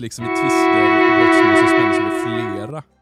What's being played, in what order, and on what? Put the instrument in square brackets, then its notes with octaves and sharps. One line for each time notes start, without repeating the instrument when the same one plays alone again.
[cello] E4 F#4